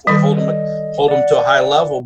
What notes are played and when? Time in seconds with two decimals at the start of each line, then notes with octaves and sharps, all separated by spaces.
0.07 D#3 G3
0.32 A4 D5 D#5
1.08 D5 F#5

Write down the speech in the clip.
We hold them hold them to a high level.